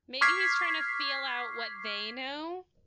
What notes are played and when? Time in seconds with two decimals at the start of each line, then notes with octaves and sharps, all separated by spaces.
0.21 C#6 D6 F6 G#6 B6 C7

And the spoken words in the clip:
Maybe he's trying to feel out what they know